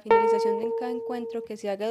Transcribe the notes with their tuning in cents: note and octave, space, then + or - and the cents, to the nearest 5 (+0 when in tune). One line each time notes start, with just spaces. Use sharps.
A#4 -40
A#4 -35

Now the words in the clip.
finalización de cada encuentro que se haga